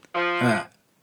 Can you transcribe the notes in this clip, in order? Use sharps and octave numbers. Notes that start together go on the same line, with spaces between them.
F3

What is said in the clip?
哎。